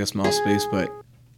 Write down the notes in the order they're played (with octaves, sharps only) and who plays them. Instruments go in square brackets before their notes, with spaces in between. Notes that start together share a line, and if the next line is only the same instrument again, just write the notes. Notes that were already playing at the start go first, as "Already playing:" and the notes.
[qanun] G#4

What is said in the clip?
a small space but